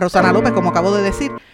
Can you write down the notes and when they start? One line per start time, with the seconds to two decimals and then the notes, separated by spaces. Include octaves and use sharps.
0.14 D5
0.19 A#2 A3 C#4 C#5
0.41 D5